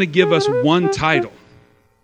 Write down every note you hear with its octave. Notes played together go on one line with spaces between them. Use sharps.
G#4
G4
G#4
B4
G4
F4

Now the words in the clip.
to give us one title.